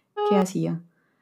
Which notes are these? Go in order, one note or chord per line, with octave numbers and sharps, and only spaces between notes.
G#4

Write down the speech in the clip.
qué hacía.